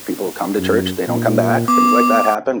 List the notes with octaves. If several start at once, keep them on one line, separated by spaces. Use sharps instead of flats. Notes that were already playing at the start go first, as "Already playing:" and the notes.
F#2
A#2
B3 D6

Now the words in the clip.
People come to church, they don't come back. Things like that happen.